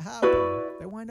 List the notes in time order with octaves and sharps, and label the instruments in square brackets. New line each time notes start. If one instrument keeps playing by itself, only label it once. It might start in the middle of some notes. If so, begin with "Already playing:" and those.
[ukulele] E4 F#4 B4 D5